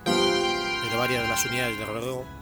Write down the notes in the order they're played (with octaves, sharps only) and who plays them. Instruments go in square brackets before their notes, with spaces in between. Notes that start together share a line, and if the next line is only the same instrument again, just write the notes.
[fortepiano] F3 G3 B3 [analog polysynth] G5 C6 F6